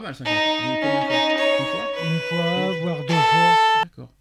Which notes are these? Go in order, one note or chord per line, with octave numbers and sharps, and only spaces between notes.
D#4
C#4
D#4
C#5
B4
A4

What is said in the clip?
mal 50. Mais combien de fois? Une fois? Une fois, Une- voire deux fois. D'accord.